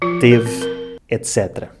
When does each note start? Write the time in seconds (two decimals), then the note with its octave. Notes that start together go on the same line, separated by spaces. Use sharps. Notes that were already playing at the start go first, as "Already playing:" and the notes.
0.02 F3 F4
0.32 A#4
0.46 C4
0.62 A#4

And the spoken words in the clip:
teve, etc.